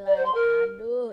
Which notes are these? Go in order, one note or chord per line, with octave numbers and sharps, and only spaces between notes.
D5
C5
C6
A#4